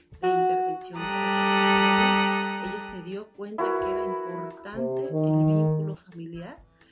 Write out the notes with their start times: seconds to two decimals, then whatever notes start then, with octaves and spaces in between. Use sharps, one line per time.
0.23 F#4
0.98 G3 G4 A4 A#5 D#6 F#6
3.58 E4 F#4 A#4 B4
4.75 C3
5.11 D#3